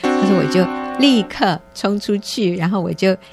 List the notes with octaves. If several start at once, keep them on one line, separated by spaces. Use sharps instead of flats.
C4 D4 F#4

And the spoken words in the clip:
他说：‘我就立刻冲出去，然后我就